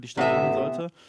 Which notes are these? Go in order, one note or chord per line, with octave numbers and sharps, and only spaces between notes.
A1 C3 B3 E5 G#5